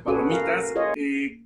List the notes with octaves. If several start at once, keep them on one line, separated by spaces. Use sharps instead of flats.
C#4 F#4 G#4 A4 B4
A#4 F5
F4 G#4 C#5 D#5 F5